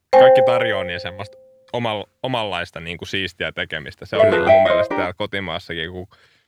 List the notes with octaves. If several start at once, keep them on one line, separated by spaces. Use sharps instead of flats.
C5 G5 G#5
A4 E5
F4 G#4 B4 A5
E5 G5
C5 D#5
D4 G4 A#4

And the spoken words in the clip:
kaikki tarjoaa niin semmoista omal, omanlaista niin kuin siistiä tekemistä. Se on niin kuin mun mielestä täällä kotimaassakin, kun